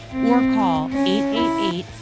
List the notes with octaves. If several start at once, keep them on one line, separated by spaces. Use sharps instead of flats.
C4
C#4
E4